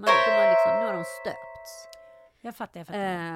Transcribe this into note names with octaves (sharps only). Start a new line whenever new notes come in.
A#4 C5 C#5 E5